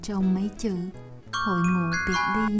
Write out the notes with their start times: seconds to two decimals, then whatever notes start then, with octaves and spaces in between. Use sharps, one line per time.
1.33 C#6 D6 F6 G6
1.64 D#7
1.92 F#6 G#6 C7
2.12 G#5 B5 C#6 F#6 C7